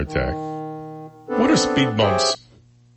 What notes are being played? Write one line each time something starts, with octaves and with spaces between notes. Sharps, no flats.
D#3
B3 C4 D4 A4 B4
G4 G#4 C5 C#5 E5 G5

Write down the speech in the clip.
attack. What are speed bumps?